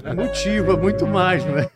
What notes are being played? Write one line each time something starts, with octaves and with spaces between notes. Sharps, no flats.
G#1 C#5
G#2
D#3
F#3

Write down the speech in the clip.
Né? Motiva muito mais, não é?